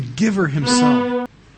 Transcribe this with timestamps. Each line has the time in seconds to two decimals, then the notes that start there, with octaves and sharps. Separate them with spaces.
0.66 B3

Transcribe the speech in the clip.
giver Himself.